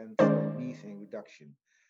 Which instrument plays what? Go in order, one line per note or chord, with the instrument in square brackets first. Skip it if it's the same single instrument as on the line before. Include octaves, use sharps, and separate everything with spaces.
[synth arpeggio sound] D#3 G#3 C#4 C5 D5